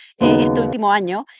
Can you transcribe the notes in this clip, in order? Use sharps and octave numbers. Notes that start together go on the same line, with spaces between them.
D#2 C#3 F#3 B3 D#4